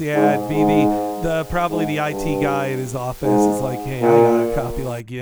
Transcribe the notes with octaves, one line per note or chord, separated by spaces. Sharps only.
G#2
G#2
G#2
G2
G#2
A#2